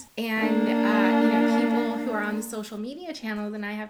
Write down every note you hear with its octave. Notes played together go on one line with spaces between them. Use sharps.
A#3 D4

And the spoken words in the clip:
and, uh, you know, people who are on the social media channels and I have